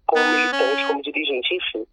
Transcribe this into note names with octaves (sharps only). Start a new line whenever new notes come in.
B3
C#4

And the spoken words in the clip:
como militante, como dirigente, enfim.